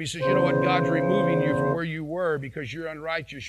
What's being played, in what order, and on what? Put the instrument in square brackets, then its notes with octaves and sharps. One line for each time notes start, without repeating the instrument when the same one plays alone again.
[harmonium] E2 C#3 C5